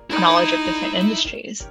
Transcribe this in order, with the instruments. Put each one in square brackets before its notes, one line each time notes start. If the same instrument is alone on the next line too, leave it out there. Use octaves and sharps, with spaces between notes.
[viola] D#4 [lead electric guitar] E4 B5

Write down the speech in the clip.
knowledge of different industries.